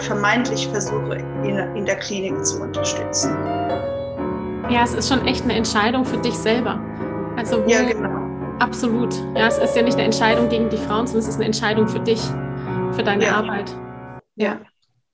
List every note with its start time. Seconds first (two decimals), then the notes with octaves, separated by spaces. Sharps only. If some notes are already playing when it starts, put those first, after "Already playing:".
Already playing: C#2 B4
0.40 C#3 F3
0.86 C#2 B4
1.34 C#3 F3
1.81 G#1
2.28 G2 D#3 G3
2.75 G#1 D5
3.22 G2 D#3 G3 E5
3.46 F5
3.69 E1 C#5
4.17 D2 D3 F#3
4.64 E1 B4
5.11 D2 D3 F#3
5.58 A1
6.05 G#2 E3 G3
6.52 A1
7.00 G#2 E3 G3
7.47 D2 C5
7.94 C#3 F#3
8.41 D2
8.88 C#3 F#3
9.36 D#2 C#5
9.49 D5
9.61 C#5
9.83 C#3 F#3
10.30 D#2 D5
10.77 C#3 F#3
11.24 C#2
11.71 B2 F#3
12.19 C#2
12.66 B2 F#3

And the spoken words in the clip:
vermeintlich versuche, in, in der Klinik zu unterstützen. Ja, es ist schon echt eine Entscheidung für dich selber. Also wo, ja, genau. Absolut. Ja, es ist ja nicht eine Entscheidung gegen die Frauen, sondern es ist eine Entscheidung für dich, für deine ja. Arbeit. Ja.